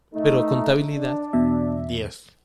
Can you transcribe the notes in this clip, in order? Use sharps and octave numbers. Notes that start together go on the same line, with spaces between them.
A3 D#4
D4
E2 B2 E5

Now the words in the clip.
pero contabilidad, 10.